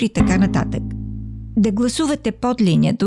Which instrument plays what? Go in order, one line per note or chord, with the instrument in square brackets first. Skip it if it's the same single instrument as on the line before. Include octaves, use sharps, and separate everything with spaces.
[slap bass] A1 G#3 C4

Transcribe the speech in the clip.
и така нататък. Да гласувате под линията